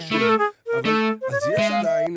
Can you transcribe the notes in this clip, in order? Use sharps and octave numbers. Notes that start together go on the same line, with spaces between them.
A3 E4
A#4
A4
G#4
A#4
A3 A4
C5
C#5
D5
D#5
G#3 E5
F5
E5